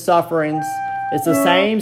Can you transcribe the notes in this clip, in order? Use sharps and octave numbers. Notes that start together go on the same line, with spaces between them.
G5
C#4 E5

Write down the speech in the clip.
sufferings is the same